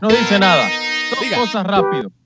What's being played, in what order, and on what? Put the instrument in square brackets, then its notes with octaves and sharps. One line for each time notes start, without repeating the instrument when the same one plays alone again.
[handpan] B3 A#4 [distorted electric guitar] E4 A4
[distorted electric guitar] D#4
[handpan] G4 B4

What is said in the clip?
No dice nada. Dos Diga. cosas rápido,